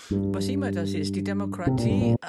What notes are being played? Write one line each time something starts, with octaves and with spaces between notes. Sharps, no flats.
G2
C3
A#2
G2
A#2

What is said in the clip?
Was immer das ist, die Demokratie